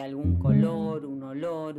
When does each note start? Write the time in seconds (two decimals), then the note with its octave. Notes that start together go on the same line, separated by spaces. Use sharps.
0.24 F2
0.44 C#3 G#3